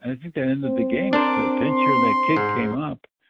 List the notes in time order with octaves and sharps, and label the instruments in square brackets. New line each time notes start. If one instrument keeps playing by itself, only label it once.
[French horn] C4
[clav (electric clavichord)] D4 A#4 C5 [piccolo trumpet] D6
[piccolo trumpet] C6
[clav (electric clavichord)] G#2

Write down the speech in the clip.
I think that ended the game. The pinch hitter, that kid came up